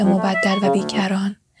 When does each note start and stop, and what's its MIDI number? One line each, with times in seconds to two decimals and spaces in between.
0.02 0.12 41
0.17 0.29 57
0.34 0.47 76
0.50 0.59 85
0.62 0.74 49
0.75 0.89 38
0.90 1.00 38